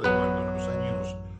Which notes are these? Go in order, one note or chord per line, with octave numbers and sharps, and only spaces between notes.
A1 F#2 F#3 B3 B4